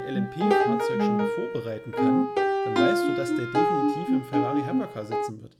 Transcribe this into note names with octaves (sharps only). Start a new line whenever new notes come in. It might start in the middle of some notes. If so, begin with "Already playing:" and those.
Already playing: G4
G3
G#3 G#4
G4
G#4
A#3
A#4
G#3
G#4
A#4
A#4
C4 G#4
G4
C4 F4
D4
D#4
D#4 G#4
D4
C4
D4 G#4
D4
C4
G#4